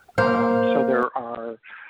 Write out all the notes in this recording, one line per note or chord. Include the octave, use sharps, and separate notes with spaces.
A#3 C5 F5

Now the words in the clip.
Um, so there are,